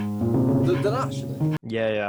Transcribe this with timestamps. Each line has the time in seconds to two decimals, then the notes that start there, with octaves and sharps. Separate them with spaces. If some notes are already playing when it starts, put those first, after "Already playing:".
Already playing: G#2
0.21 A#2
0.34 C3
0.48 C#3
0.60 C#3
1.40 D#3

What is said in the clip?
did, did actually. Yeah, yeah.